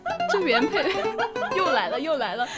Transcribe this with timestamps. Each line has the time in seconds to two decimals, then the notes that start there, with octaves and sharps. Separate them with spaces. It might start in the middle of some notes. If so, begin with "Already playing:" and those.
0.10 E5
0.20 F5
0.41 B4
0.51 A#4
0.62 A4
0.73 G4
0.83 F#4
0.94 G4
1.04 A4
1.19 A#4
1.36 B4
1.51 C5
1.58 C#5
1.66 C5